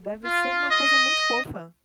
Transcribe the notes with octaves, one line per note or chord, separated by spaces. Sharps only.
F4
D#5